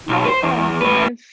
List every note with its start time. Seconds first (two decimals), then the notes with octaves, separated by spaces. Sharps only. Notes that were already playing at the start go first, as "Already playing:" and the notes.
0.09 B1
0.25 B4 C5
0.43 E2
0.81 A2 B4